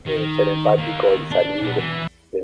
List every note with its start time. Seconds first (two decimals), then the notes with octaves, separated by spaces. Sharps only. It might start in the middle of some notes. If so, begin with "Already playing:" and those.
0.06 D#3
0.79 D#3 A#3
1.31 D4
1.62 B1 B3
1.78 E3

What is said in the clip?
que ser empático y salir de